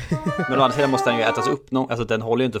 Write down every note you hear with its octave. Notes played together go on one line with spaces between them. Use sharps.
D#4
D5
F#5
D#5
D4
A5
G4
D4
A#4
F#4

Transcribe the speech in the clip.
Men å andra sidan måste den ju ätas upp någon, alltså den håller ju inte